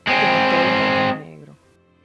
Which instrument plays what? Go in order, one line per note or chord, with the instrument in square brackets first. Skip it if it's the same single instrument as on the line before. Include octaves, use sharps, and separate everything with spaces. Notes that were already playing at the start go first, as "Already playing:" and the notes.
[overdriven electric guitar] G#3 C4